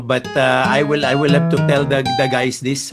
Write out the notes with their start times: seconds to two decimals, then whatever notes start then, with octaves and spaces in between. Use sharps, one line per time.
0.24 G#4
0.65 G#3
1.03 F5
1.28 E3
1.57 D#3
1.76 D#2
2.05 G5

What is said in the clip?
But uh, I will I will have to tell the the guys this.